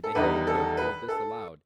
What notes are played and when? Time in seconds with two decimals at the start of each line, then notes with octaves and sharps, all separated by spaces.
0.04 A4
0.15 E2 D#3 G3 D#4 B4
0.47 A4
0.77 B4
1.08 A4